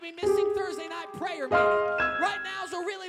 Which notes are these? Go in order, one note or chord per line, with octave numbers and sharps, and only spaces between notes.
G4 G#4
G#4 D#5 F5 C6 F6
E6 G#6 E7